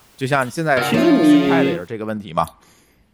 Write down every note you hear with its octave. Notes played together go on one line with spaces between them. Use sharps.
C#3 A#4 D5 F#5 F6
F3 D#4 F4 C#5 E5